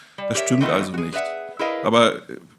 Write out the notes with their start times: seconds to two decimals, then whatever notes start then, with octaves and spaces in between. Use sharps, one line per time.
0.18 G3
0.35 G4 A#4 C#5 E5
0.60 D#3 E3 A3 B3 D#4 F4
0.94 F#4 G#4
1.12 G#4 B4 D5 E5 F#5
1.59 E4 G#4 A#4 B4 D#5 F5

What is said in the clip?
Das stimmt also nicht. Aber äh,